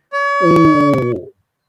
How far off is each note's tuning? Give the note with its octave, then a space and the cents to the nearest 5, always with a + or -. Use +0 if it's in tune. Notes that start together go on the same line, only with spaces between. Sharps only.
C#5 +35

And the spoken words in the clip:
o,